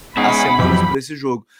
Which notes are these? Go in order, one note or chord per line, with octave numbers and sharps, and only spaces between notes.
G#3 B3 C#4 D#4 E5 F#5 B5
B1 F2 E3 F#3 G4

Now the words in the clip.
as semanas para esse jogo.